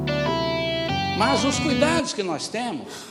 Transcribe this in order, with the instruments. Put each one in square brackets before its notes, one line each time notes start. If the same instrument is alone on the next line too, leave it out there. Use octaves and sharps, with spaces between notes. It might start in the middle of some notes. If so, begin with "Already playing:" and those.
Already playing: [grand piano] D2 D3 F#3 B3 E4
[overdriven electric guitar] D4
[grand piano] D2 C3 F#3 A3 [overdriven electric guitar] E4
[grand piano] F#1 F#2 E3 [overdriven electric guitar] G4
[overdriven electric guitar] E4
D4
[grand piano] F#1 E2 B2 [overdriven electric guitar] B3
[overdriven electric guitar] B3